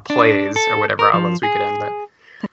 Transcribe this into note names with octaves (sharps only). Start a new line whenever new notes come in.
D4
A4
A#4
F3
G#4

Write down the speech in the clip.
plays or whatever. Let this week it end, but